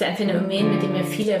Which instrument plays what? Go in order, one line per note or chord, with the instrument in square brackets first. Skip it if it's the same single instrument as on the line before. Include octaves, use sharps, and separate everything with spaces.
[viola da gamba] F3 G#3
D3 F3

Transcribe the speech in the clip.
ja ein Phänomen, mit dem ja viele